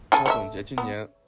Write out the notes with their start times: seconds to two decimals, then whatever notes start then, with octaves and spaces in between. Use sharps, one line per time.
0.12 C#3 A4 G#5
0.26 A3 C#5 E5
0.78 B3